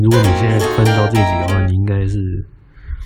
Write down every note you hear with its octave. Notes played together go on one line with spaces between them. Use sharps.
D#2 G#2 D#3 D#4 B4 C5
F#3 A#3 C4 C#4 D#4
D#4 F4 F#4 G#4 A4 C#5
D4 A#4 D5 F5 G5
A#3 E4 D#5 E5 G5 A#5
G#3 C#4